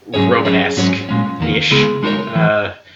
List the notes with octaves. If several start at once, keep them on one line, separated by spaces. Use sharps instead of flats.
G#2 F#3 C#4 G#4 C#5
F#3 C#4 G#4 C#5
G#2 F#3 C#4 F#4 C#5
A#2 G#3 C#4
E2 D#3 A#3
C#3 G#3 B3 E4 G#4
G#3 D#4 F#4 A#4 C#5
E3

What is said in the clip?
Romanesque ish. Uh,